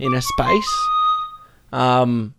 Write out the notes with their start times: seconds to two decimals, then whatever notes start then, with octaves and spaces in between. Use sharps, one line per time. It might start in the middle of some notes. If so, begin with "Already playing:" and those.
0.05 D6
0.25 C#6
0.46 C6
0.67 D#6